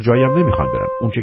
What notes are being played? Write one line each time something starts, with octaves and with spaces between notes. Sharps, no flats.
C5